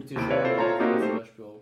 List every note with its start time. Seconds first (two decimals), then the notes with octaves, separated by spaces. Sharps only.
0.16 D#2 C3 C4 E4 D7
0.30 B4 C#5 D5 E5 F5
0.44 C4 E4 F4 A4 C5
0.58 F4 C5 C#5 A5 A#5 C6
0.79 A#3 C4 D#4 F#4 G4 A#4
1.02 A3 C5